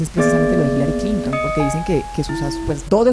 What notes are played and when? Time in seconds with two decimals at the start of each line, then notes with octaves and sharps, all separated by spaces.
0.17 A#3 B3 G#4 D5 D6 A6
1.33 D#5 D#6 C#7
1.60 G#5
2.29 E4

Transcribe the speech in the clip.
es precisamente lo de Hillary Clinton, porque dicen que, que sus as- pues dos de